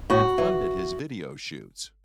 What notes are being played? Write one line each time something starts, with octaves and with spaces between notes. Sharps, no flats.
A2 F#4
E3